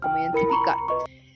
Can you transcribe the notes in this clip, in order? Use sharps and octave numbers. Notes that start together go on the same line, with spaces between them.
G5 F6
E4 A#4 B5 C#7
A#5 B5 C#6 C#7
B4 D#5 C#6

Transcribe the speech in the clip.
como identificar.